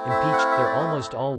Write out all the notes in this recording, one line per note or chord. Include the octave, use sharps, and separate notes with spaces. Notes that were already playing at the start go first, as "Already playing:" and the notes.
Already playing: A3 C4 E4
E5
F#5
F5
E5
D5
D#5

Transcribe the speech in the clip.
impeached, they're almost all